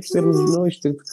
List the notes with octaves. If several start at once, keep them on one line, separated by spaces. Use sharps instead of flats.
F#4
G4
F#4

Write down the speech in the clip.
percebermos, não, isto